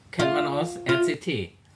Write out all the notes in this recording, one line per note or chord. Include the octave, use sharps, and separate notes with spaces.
F4
F4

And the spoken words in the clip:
kennt man aus RCT.